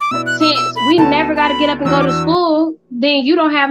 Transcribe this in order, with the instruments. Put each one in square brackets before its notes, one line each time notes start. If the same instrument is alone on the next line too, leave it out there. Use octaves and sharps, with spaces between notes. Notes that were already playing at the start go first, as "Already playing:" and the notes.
[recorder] D6
[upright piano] B2 B3 E4 D5 [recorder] E6
[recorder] F#6
E6
E6
B5
[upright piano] D2 D3 B3 F#4 A4 [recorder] A5
[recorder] A5
B5
[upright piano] E2 E3 D4 F#4 [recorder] E6
[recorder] D6
E6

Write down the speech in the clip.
since we never got to get up and go to school, then you don't have